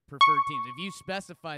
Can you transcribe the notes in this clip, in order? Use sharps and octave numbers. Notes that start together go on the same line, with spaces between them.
C#6